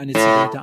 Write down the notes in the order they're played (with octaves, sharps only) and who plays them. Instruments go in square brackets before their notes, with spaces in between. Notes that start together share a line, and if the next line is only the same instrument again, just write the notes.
[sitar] A2